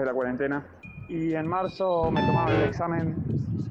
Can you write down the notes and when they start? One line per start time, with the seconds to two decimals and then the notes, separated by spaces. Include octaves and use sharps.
2.03 G#1 F2 B2
2.16 B2 G#3 A3 C#4 A5
2.32 B1
2.48 A2 G#4 E5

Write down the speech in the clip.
de la cuarentena. Y en marzo me tomaron el examen